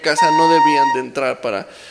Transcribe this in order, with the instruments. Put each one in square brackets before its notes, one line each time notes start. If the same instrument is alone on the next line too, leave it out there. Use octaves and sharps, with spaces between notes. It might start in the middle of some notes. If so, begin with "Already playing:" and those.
[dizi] A#5